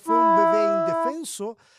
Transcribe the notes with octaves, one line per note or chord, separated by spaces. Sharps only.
E4